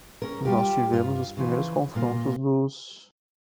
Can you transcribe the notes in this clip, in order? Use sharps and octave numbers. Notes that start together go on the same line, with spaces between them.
C#4 G#4 A#4
G3 F4 G4
G2 F4
C#3 E3 F3
A#2 A#3 F4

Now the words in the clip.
nós tivemos os primeiros confrontos dos.